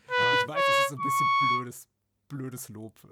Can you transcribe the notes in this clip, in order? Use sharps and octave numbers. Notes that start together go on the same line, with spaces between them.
B4
C#5
C#6